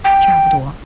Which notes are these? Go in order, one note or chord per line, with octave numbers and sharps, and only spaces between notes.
G5